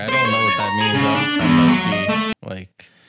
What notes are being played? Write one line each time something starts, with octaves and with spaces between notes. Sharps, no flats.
C5
C#5
A#5
G#4
C#3
D4
E2
F#3
D#5
A3